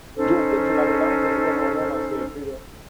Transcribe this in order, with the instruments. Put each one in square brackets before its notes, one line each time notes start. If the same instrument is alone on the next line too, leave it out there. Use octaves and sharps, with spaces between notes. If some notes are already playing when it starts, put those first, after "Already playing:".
[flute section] C#4 D#4 A4 C5